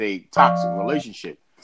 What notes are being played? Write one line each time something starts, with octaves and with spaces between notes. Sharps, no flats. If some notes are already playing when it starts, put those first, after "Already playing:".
F3 D5 F5 C#6 G6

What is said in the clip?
a toxic relationship,